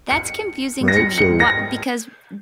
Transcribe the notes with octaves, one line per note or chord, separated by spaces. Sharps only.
C#7
A#6
C#7
C#7
A#6